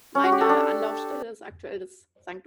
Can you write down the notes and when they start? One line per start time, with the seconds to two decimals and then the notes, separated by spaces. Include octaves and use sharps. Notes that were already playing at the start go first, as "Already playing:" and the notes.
0.15 C#4
0.24 F#4
0.32 G4
0.41 A4
0.49 D4